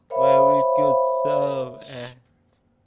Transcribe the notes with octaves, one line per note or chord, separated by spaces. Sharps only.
A#4 C5 C#5 E5 F5 B5